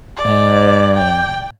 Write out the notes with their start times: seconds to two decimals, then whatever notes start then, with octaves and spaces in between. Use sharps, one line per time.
0.17 D5
0.96 G5